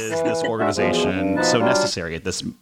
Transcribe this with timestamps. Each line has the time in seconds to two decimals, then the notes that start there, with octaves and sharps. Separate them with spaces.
0.10 E3
0.60 G#3 D4 F#4 E5
0.76 E2 B2 F3 G#3
1.13 G2
1.36 B2 F3 D#4 B4 A5
1.59 F#3 G3 D4 F4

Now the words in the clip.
is this organization so necessary at this